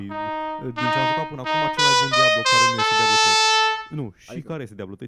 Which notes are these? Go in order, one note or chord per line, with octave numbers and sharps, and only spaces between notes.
D#4
D#4
D#4
B4
D#5
C5
A4